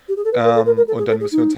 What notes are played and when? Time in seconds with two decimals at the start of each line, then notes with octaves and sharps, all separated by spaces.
0.08 G4
0.16 G#4
0.24 A4
0.32 B4
0.44 A#4
0.55 A4
0.66 A#4
0.76 A#4
0.87 A4
0.98 G#4
1.09 A4
1.20 G#4
1.31 D#4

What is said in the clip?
Ähm, und dann müssen wir uns